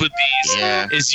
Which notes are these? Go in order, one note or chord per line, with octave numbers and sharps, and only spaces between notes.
F5
G5
C5
F#4
G6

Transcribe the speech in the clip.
with these yeah. is